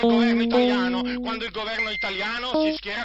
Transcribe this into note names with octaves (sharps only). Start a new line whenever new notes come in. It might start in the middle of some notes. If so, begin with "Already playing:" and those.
A#3
B3
C7
D#4